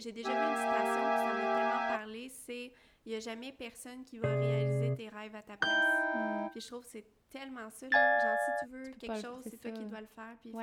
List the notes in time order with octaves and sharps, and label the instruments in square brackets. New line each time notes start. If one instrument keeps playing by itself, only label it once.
[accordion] A#3 G4 E5 G#5
[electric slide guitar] C3 G#4 D5
[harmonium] D#4 E4 G5 [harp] G6
[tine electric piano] D5 F5 G#5 G#6 A6